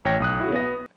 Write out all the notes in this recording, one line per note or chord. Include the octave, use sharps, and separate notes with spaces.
A1 C#5 G5 A#6
B1 D#6 F#6
E4 F#4
B3 A#6